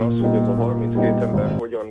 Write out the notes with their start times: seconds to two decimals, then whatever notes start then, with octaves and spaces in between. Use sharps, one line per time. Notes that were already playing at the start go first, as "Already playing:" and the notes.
Already playing: A#2
0.20 G3 B3 D#4
0.57 A#2
0.95 G3 B3 D#4
1.33 G#1